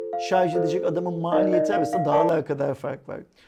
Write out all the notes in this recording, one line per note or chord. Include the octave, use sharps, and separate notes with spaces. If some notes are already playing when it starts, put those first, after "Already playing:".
Already playing: F4 A4 C5
F5
F5
F4 A4 C5
D#4 A#4 D5 D#5
D#5
F5
F5
A#4 D5 A5